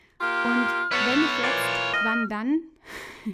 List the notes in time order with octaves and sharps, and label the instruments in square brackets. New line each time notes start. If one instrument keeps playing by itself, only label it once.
[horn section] A#3 F4 G4 [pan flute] F6
[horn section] B3 [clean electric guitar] E4 A4 [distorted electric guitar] B4 C#5
[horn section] E3 A#3 F4 [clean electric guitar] C5 D5
[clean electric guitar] D#5 [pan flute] F6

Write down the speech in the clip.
Und wenn nicht jetzt, wann dann?